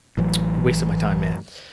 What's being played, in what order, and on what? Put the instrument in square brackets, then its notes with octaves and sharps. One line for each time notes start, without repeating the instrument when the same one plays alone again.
[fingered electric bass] A1 E3 F#3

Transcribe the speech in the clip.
you wasted my time, man.